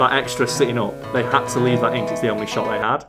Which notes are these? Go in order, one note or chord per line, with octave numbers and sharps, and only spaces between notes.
B2
B2
B2
D#3
C#3
A2
B2
A2
B2
D#3
E3
G#3
A3
A3
B3
A3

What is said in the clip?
that extra sitting up. They had to leave that in 'cause it's the only shot they had.